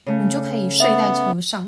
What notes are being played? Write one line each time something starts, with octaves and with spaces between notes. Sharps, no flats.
C#3 A3
B3 E5